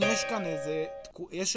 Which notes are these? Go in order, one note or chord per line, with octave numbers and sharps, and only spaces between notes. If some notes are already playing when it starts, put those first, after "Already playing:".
C#5 D#5 G5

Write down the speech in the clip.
יש כאן איזה, יש